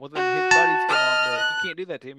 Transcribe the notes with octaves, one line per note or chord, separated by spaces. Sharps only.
F#4
A5
D#5 F6
F#6